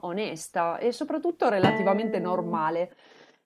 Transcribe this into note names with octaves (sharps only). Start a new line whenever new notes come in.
A3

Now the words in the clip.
Onesta e soprattutto relativamente normale.